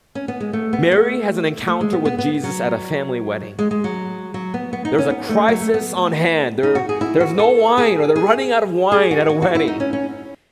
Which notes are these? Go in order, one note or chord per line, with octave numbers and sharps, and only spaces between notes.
C#4
B3
G#3
A3
B3
A3
A3
G#3
B3
B3
B3
F#3
G#3
G#3
F#3
F#3
B3
B3
D#4
C#4
B3
A3
F#3
A3
B3
D#4
F#4
G#4
E4
F#4
A4
G#4
G#4
G#4
F#4
F#4
F#4
E4
D#4
C#4
C#4